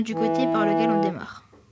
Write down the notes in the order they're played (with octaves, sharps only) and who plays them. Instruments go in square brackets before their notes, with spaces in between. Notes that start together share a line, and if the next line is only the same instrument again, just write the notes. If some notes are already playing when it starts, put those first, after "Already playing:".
[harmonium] E3